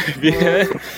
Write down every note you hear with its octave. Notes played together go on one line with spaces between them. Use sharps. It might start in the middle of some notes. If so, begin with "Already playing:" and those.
E3 G4